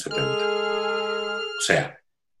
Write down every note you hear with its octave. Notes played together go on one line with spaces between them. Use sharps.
G#3 G#4 A4 F6